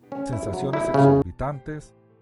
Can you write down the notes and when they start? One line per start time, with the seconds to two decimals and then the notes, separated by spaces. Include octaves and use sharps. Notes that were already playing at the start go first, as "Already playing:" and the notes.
0.12 C#4
0.33 E4
0.53 F#3
0.73 E4
0.94 C#3